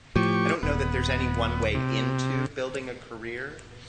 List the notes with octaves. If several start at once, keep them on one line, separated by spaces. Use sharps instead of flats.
A2 F3 G4 C#6
D#1 B3
C3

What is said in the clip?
I don't know that there's any one way into building a career.